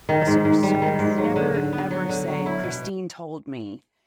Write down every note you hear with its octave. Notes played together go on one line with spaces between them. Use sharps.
D#3
G#2
G#2
G3
D#3
G#2
F#3
D3
D3
B3
F#3
D3
F#3
E4
B2